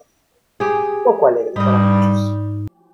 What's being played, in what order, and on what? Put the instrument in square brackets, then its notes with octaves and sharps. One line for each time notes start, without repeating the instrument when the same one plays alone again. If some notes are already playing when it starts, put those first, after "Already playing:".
[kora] G4 G#4
[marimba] G#2 [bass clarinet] G3 [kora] D#4 D#5